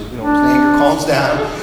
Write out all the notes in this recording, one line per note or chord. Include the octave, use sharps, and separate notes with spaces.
D4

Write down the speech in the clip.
You know, his anger calms down.